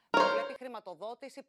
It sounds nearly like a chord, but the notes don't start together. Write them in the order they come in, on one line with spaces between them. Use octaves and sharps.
A#4 C#5 C5